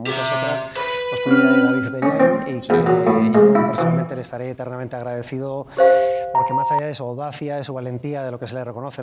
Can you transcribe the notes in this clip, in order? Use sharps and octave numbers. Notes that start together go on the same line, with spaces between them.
G4 E5
B4 B5
C4 C#4 F6
C#4
C4
E2
F#3
A2
G#3
E4
E3
G4 C5 F5
A#5